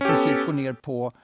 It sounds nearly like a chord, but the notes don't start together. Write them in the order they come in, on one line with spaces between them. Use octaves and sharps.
C#4 G4 A4 B3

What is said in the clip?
princip går ner på